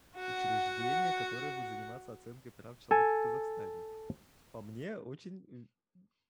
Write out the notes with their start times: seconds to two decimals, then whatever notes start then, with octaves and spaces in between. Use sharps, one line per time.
0.15 F#4 F#5
2.91 A4 G#5